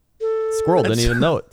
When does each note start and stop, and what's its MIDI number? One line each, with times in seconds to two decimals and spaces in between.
0.21 0.87 69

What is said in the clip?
Squirrel didn't That's- even know it.